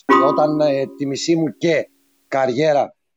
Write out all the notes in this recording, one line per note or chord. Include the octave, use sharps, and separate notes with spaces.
C#4 F4 G4 B5 C6 D#6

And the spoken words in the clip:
Ε, όταν ε, τη μισή μου και καριέρα